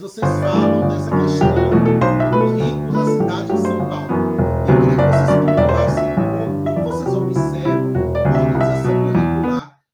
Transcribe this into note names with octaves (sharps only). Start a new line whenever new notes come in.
G1 C5
D5
G2 E3 A3
D5
G1
F#2 D3
E1 G4
F#4
E2 B2 A3 F#4
A4
B1 C5
E5
B2 A3 B4
A4
D2
D3 A3 B4
A4
A1 G4
G2 F#3 A3 G4
C5
G1
F#2 E3 B3
E1
D2 C3 F#3 B3
F#1 D5
E5
F#2 D3 D5
E5
E1 D5
C5
D5
D2 D3
E5
A1
G2 D3
E5
E2 D5
B4
C3 F#3 G4
F#4
D2 E4
C3 G3 E4
E1 F#4
D5
D2 C3
E5
C2
E5
B2 F#3
E2
B3